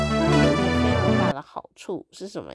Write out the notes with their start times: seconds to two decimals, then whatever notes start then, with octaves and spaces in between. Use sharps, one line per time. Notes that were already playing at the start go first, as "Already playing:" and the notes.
Already playing: D2 E5
0.10 A3
0.27 D3
0.32 B4
0.43 E2 D5
0.58 B3
0.75 B2
0.91 F#2
1.08 A3